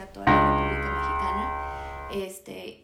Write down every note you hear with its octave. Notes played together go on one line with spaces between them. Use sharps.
C#2 D4 A#6